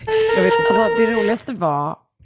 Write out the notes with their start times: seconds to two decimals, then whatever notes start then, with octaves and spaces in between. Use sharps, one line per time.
0.08 A4
0.29 A#4
0.51 A#4
0.74 A#4
0.95 A#4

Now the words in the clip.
Jag vet inte. Alltså, det roligaste var